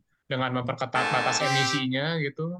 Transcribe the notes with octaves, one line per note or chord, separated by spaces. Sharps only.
G#2 A3 A#3 C4 G#5 A5
C4 G4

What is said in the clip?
Dengan memperketat batas emisinya gitu